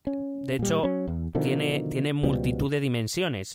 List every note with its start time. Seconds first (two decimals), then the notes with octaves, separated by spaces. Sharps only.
0.07 C#4
0.59 A#2 G3
0.83 F#3 C#4
1.08 E2
1.35 B2 D3 D#3 F3
2.23 C#2 B2 F3 G3